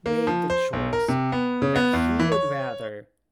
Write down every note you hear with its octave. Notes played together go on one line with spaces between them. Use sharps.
A#3
F3
C5
B1
A#4
C3
B3
C#3
B3
E2
E3
C#5